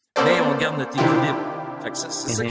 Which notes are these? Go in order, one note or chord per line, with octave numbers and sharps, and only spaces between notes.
A#3 B3 C#4 A4 C5 D5
C3 D#3 D4 E4 F4 G4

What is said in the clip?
mais on garde notre équilibre. Fait c'est, ça mm-hmm.